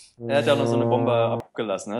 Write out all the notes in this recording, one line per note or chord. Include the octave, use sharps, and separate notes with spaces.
A#2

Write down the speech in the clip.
Er hat ja auch noch so eine Bombe abgelassen, ne?